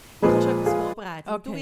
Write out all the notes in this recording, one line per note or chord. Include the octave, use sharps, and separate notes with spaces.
A#2 F3 G#3 G#4 B4
F4 G#4